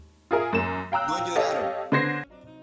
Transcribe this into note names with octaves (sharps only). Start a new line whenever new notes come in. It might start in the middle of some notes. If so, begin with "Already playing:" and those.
F4 G#4 A#4 E5
F#2 A#3 E7
F5 G5 A#5 E6 F#6
G4 A4 C#5 D#5 F5
D3 B3 C5 G#6 A#6 C7